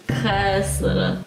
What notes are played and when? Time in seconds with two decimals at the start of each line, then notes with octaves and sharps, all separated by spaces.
0.09 C3 D#3 A#3
0.29 D#1 G#1
0.52 C#2
0.80 C#3 F#3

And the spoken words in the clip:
可爱死了。